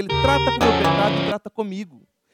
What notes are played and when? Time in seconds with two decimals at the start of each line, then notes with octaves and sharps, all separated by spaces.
0.10 D#2 C#3 G4 A#4
0.61 E2 F3 F#3 G#3 C#4 A4
0.84 D3 E3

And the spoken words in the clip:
Ele trata com o meu pecado e trata comigo.